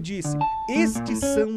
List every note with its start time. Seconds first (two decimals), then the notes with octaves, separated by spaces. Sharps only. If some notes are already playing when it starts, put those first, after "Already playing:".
0.25 D3
0.41 A5
0.76 A3
0.95 A#2
1.08 A2
1.23 C#4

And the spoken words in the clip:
disse: Estes são